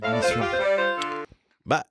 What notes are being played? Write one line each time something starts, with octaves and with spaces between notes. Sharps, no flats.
A2 F5
D5
F4 C5
A4
F4 G4
C5
G3
D5
F4 C5
D3 A4